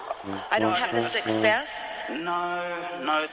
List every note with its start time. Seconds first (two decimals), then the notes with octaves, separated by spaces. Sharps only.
0.25 G2
0.58 A2
0.93 A#2
1.26 A2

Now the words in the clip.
I don't well, have the I- success. No, no.